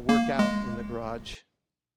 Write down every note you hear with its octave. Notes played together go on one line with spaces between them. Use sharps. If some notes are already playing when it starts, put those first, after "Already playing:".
A#3
G#3